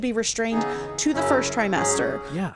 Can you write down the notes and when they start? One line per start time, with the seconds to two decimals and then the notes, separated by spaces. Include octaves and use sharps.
0.51 C#3 E3 B3 D#4 G#4
1.13 F#2 C#3 F#3 C#4 E4
1.74 G#2 F#3 C#4 G#4